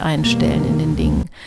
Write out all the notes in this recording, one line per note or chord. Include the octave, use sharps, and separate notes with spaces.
E2 B2 G3 A#3
C#2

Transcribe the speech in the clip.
einstellen in den Dingen.